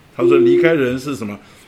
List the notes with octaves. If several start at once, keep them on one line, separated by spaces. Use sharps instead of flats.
F4